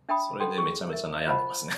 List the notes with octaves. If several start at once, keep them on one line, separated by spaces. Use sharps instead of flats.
D4 E5 G5 A5 B5 D#6
A4 F#5 G5 C6
G#4 C#6
A#4 E5
F4 C5 D#5 F#5 A5 B5